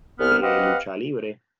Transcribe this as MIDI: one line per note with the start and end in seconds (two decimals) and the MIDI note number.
0.19 0.36 36
0.19 0.36 59
0.19 0.36 89
0.42 0.77 60
0.42 0.77 67
0.42 0.77 71
0.42 0.77 75
0.42 0.77 77
0.42 0.77 78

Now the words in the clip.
de lucha libre